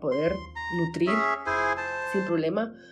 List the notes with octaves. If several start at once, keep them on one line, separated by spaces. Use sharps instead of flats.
C6
A#5
C#4 G#4 E5
E4 G#4 C5 G#5
C5 A5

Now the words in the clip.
poder nutrir sin problema